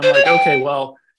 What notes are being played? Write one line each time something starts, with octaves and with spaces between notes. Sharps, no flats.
C5
C#5
G5